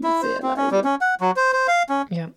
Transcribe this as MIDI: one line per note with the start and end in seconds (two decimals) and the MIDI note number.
0.04 0.21 64
0.22 0.38 72
0.43 0.54 60
0.57 0.69 61
0.71 0.80 55
0.84 0.95 61
1.01 1.15 78
1.21 1.31 54
1.36 1.53 72
1.53 1.67 72
1.68 1.83 77
1.89 2.02 61